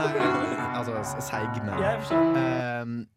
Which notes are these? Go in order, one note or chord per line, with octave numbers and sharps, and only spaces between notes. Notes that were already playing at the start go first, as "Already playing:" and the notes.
Already playing: D3 E4
G2 F#4
B2
C#2
B2
C#2
E3 E4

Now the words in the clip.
Nei, altså Seigmen. Ja, jeg. Um,